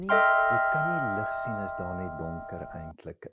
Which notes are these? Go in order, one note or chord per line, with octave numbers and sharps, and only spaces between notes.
A4 D#5 E5 G5 C6 F6